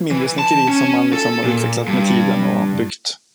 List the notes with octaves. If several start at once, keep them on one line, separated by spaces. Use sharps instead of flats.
E3
A5
C#4
A4
A#2
G2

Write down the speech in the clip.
mindre snickeri som man liksom har utvecklat med tiden och byggt